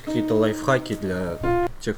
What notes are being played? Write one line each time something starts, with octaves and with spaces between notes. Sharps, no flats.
D#4
F4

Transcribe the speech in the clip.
какие-то лайфхаки для тех,